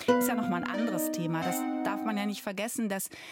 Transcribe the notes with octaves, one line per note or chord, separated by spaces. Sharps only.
B3 B4 F5
D#4 D5 D#5
C4 F#5